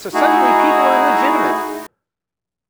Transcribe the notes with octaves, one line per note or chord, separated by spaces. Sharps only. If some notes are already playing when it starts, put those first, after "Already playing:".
A3 D#4 E4 F#4 G#4